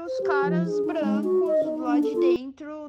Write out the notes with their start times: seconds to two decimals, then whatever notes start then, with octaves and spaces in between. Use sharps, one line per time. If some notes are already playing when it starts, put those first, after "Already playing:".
0.07 C5
0.21 G4
0.45 F3
0.66 G#4
0.85 D#4
1.03 G#3
1.24 F#4
1.47 D#5
1.63 D#4
1.86 D4
2.03 A4
2.16 F4